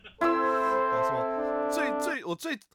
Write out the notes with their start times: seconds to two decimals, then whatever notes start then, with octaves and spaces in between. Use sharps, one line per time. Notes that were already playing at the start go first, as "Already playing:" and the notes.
0.21 C4 E4 A4 C5 C6 E6
1.37 D4